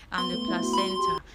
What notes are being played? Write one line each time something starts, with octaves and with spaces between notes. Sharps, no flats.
B3 C6
A3
E4
F#4
B5
C6
G4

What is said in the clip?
and the placenta.